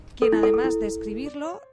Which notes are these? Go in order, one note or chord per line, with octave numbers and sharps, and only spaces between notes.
A4
E4
A4
A4
E4